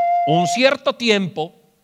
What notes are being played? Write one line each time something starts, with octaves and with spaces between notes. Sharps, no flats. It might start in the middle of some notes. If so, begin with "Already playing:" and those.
Already playing: F5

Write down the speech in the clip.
un cierto tiempo